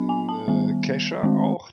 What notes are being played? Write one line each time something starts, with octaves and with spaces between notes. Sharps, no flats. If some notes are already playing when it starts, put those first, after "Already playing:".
Already playing: F#3 B3 D4
G#5
A5
D#3 G3 B3
D#3 G#3 C4